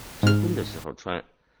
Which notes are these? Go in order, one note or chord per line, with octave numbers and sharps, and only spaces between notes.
G#2 F6